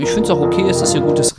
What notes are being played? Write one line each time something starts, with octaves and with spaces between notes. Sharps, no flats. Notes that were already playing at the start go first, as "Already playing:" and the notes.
F2 A#4
D3 F3 A#4
F2 A4
C3 D#3
G4
G2 F4
D#3